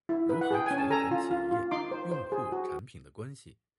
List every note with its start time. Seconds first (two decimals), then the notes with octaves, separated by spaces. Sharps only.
0.09 E4
0.29 B4
0.41 F#5
0.51 G#4 G5
0.66 C#4 G#5
0.78 A5
0.90 A4 G#5 A#5
1.11 F4
1.31 F4
1.51 F4
1.71 D#4 C6 D6
1.91 C5
2.11 C5
2.32 G#4
2.52 F#4